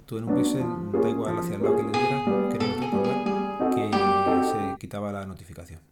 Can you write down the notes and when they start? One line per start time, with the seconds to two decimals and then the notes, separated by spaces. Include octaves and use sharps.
0.27 F#3 B3 D4
0.60 F3
0.93 A#3 C#4 F4 G#4
1.26 F3
1.60 A#3 C#4 F4 G#4
1.93 B2 G#4
2.27 G3 B3
2.60 B2 A4
2.82 G#4
2.92 G3 B3
3.04 G#4
3.26 G3 G#4
3.59 C4 D#4 F#4 A4
3.92 G3 G4
4.26 C4 D#4 F#4 A4
4.59 C#3